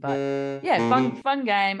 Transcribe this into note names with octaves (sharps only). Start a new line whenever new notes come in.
C#3
A#2
C3